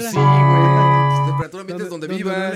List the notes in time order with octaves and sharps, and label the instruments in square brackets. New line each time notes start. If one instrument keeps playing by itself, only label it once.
[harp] C#3 E4 F#5 [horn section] G#4 D5 B5